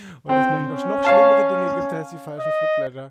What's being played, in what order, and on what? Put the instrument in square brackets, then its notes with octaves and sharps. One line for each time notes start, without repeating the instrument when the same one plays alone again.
[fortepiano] C4 [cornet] G5
[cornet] C#4
[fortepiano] C#5 F5 A5
[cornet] D#5